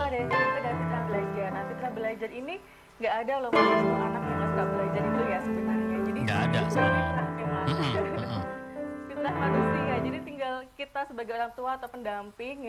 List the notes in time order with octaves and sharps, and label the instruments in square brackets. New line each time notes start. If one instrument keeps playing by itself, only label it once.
[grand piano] C3
[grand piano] D3 [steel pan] C5 A5 C6
[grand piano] D3
E3
G3
C4
[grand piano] A3 [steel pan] E4 A4 D5 C6
[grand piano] G3
E3
G3
G3
D3
E3
G3
E3
D3
A3
C4
A3
A3
G3
D3
E3
[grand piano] E3 [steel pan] D4 C5 G5
[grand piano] D3
D3
E3
G3
C4
D4
D4
D3
E3
G3
A3
C4
A2
C3